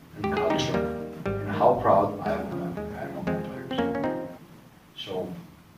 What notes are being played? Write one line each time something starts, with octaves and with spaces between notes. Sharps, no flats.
D#2 G4
G#4
D#3 D#4 G4
D#2 G3 A#3
D#3
G#1 G3
G2 D#3
G#1
G2 D#3
D#2 G#3
C#3 F3
D#2 G#3
C#3 F3
F2 G#3 C4
C3 F3
C4
F2 A#3 C#4
C#4
C3 F3 C4 D#4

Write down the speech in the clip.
and culture and how proud I am of my players. So